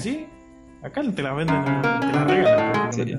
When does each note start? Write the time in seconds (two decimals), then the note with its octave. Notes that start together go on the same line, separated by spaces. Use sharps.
1.48 F#2
1.66 C#3
1.84 A#3
2.02 C#4
2.14 D3
2.28 F#4
2.46 D#5
2.58 A2
2.74 G#3